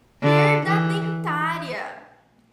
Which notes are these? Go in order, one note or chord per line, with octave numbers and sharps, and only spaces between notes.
D3
E3